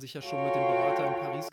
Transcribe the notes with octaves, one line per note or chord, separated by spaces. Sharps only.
F4 F#4 A4 C#5 F5 G5